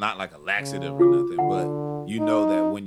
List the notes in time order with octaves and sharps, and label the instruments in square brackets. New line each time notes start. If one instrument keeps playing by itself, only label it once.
[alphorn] C#3
[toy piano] F4 F#4 D6
[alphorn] D3 [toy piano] F#5 B5
[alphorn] D#4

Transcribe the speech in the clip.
not like a laxative or nothing, but you know that when